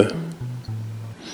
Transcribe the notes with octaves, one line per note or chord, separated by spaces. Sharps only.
E3
B2
A2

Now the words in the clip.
De